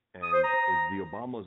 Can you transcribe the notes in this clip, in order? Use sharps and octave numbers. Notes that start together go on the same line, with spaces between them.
D#6
C5
A#5